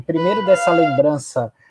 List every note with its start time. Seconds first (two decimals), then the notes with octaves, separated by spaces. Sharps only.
0.17 B4
0.47 F5